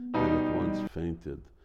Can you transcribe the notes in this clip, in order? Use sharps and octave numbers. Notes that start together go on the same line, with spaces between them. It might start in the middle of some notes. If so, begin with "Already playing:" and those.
Already playing: B3
B2 G3 D#4
G3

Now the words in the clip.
and at once fainted,